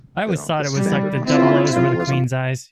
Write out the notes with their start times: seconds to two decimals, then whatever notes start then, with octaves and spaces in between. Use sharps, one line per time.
0.76 G3
1.26 C4 E4 F4
1.73 F4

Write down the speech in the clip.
always know, thought it was like the double O's were the queen's eyes.